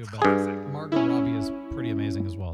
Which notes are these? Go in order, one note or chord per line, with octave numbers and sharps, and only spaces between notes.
G2 G#4
C#4 E4